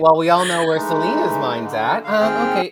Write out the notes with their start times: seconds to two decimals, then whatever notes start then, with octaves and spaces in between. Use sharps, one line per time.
0.24 D3
0.76 E3 G#3 A3 D#4
1.64 D3
2.04 D3 F5
2.20 D#2 C4 G#4 G5 F6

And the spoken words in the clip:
Well, we all know where Selena's mind's at. Um. Okay.